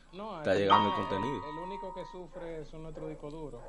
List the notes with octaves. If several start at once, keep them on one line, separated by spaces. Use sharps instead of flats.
A#5 B5 C#6 D#6 G7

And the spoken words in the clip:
no, está llegando el contenido. El, único que sufre son nuestros discos duros.